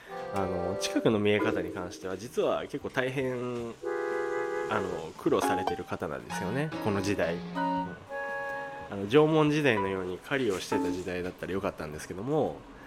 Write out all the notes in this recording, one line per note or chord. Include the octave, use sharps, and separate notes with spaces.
F3 B3 G4
G3
D#4 E4 G4 A4 A#4 C5
F4 G4 G#4 B4
C#4 F#4 G#4
G5
F3 G#5 A#5 F#6
B1 E3 C#4 D#4 B5
F3 G#4
C#4 D#5 A#5 B5 F#6
A#4 C#5 G#5
B4
C#4 D#4 A4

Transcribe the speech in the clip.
あの近くの見え方に関しては実は結構大変あの苦労されてる方なんですよねこの時代、うん、あの縄文時代のように狩りをしてた時代だったらよかったんですけども